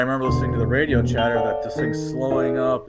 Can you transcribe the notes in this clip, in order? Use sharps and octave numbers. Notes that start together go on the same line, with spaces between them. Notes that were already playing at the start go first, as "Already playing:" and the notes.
E1 D3 C6
E1 D#2
A5 F7 G7
A4 C#5 D5 F5 F#5 A5
D#3 A4 A#6
E4 G#4 D5 E5